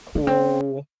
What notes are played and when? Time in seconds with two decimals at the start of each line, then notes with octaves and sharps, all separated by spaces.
0.15 A#3
0.27 C4